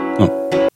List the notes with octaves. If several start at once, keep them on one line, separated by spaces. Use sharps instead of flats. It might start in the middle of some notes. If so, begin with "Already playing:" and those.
Already playing: F#3 C#4 E4 B4
F#3 C#4 E4 B4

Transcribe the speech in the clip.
Ja.